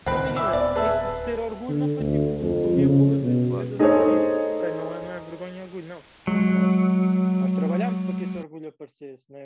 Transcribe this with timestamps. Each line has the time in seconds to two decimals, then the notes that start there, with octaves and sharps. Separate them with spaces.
0.06 C#2 A#2 D#3 C4 B4
0.36 E5 G#5 B5 D6 E6
0.53 D1 B3 D5
0.75 G#4 B4 E5 A5 E6
1.69 D3
2.00 D2
2.41 F2
2.77 C#3
3.23 B2
3.79 D#4 G#4 A4 C5 C#5
6.27 F#3 G#3